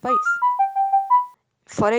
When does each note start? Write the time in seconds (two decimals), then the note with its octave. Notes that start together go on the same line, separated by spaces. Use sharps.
0.08 D#6
0.25 F6
0.42 B5
0.59 G5
0.76 G5
0.92 G5
1.10 B5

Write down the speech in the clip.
país. Fora